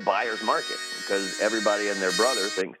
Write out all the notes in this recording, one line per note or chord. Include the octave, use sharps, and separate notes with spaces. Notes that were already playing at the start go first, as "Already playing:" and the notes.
Already playing: A#3 C#4 F#4
D#5
G#3 D#4 F#4
D#5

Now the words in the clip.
buyer's market because everybody and their brother thinks